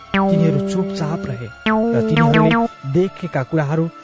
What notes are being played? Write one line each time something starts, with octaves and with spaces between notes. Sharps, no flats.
G3
A3
A#3
A3
A#3
A3
A#3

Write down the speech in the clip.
तिनीहरू चुपचाप रहे र तिनीहरूले देखेका कुराहरू